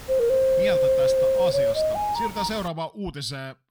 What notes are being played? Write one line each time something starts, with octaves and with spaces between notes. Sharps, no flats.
C5
A#4
C5
C#5
D#5
G#5
A#5
A#5